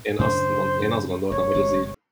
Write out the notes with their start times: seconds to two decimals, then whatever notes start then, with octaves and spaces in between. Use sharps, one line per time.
0.19 F#2 C#3 D4 C5
1.31 F1 F#2 C#5
1.54 G1 C3 G#3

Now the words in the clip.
Én azt, mond, én azt gondoltam, hogy ez így